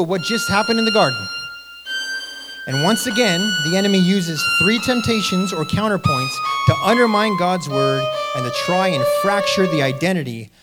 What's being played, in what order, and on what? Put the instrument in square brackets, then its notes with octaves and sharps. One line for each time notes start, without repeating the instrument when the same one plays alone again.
[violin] F6
G6
F#6
F#6
F6
E6
D#6
C#6
C6
D#5
D5
C#5
D5
C#5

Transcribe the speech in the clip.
of what just happened in the garden. And once again, the enemy uses three temptations or counterpoints to undermine God's word and to try and fracture the identity